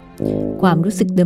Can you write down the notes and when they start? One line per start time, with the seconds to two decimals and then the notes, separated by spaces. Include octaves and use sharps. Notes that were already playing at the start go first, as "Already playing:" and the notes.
0.19 G#1
0.62 F#3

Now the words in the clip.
ความรู้สึก